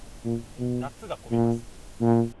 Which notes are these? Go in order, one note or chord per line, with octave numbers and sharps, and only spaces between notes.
A#2
B2
A#2
A#2